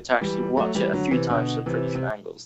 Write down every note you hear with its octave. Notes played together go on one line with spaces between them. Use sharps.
E3 G3
F#3 A3
E3 G3
D3 F#3
C3 E3
B2 D3
C3 E3
C3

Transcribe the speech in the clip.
to actually watch it a few times from different angles